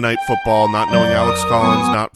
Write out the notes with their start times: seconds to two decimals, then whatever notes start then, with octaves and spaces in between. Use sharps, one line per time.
0.15 G5
0.49 A#5
0.89 F2 F#3 D5 G6
1.23 A#4 D#6
1.60 F#3 B3 G#5 C#6 D#6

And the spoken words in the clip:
Night Football. Not knowing Alex Collins, not